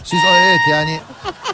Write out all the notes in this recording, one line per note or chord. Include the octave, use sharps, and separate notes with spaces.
A#5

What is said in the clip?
Siz evet yani